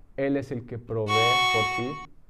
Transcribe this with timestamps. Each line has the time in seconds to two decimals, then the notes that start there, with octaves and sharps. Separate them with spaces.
1.09 F#4 C#6